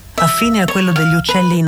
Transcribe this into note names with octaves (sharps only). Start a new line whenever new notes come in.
E5
C#5
F5
B4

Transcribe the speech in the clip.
affine a quello degli uccelli in